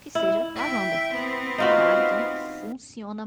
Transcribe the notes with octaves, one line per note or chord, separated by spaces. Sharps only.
E4
E5 G5
B3 C4
D#4 F4 F#4